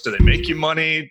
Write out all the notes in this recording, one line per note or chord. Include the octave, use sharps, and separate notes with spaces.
F4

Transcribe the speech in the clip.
Do they make you money?